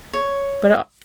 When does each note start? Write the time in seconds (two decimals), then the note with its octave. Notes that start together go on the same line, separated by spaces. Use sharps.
0.13 C#5